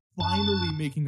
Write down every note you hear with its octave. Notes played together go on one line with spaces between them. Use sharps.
F#2 A5